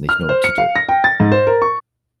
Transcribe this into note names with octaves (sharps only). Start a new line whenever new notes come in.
F6
C5
C#7
F5
A#6
G5
A6
G#2
C5
A#4
C#6